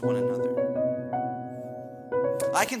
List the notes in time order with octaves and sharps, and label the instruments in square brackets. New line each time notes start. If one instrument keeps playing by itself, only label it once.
[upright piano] B2 B3 B4
B4
B4
C#5
D#5
F#5
B4
C#5
C#5